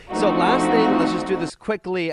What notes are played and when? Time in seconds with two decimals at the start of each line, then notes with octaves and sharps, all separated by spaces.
0.12 F3 A3 C4 D4 D#4 F#4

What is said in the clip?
So, last thing, let's just do this quickly.